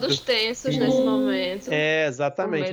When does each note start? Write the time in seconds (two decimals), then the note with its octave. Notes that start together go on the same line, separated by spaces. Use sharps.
0.67 D3
0.74 C4
0.81 B3
0.87 C4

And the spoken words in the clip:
todos tensos nesse momento. É, exatamente.